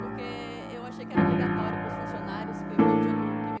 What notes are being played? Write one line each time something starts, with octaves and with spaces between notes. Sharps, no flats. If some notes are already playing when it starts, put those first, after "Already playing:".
Already playing: A#1 A2 G3
A1 G2 F3
A2 E3 A#3 D4 A4